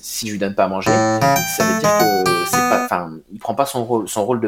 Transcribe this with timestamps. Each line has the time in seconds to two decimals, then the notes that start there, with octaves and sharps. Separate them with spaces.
0.87 A2
1.22 C#3
1.36 G5
1.60 A3
1.84 G#3
2.00 F#5
2.26 G4
2.53 B3